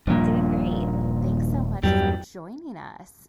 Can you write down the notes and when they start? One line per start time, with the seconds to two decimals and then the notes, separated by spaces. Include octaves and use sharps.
0.07 D#1 G2 A#2 F3 A#3
1.83 E2 G2 F#3 G3